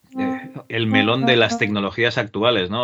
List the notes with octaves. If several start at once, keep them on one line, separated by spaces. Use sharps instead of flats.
C4
C4
A#3
A#3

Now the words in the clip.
eh, el melón de las tecnologías actuales, ¿no?